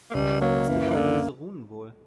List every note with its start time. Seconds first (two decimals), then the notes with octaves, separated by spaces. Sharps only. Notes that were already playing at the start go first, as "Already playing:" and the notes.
0.10 A#3
0.14 C#2 G3
0.41 F#3 A#3
0.68 F#2 E3
0.90 E3
0.95 D3 A#3